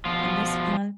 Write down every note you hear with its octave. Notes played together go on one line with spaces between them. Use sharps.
B2 F3 F4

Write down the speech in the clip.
in this month,